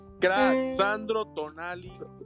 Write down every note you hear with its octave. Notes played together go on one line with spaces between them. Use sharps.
C4